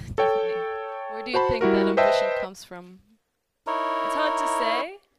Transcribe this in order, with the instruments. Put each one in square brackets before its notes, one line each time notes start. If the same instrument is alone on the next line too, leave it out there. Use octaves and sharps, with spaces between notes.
[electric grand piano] A4 C#5 G5
F#4 C5 A5 B5
G3 E4 F#4 A#4
B4 C5 D#5 E5 G5 A5
[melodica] D#4 E4 A#4 C#5